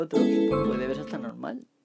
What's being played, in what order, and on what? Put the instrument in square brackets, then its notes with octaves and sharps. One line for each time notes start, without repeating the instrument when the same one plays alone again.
[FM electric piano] G#3 B3 C#4 E4 G#4 A4
G1 D3 C5 C#6 E6
A3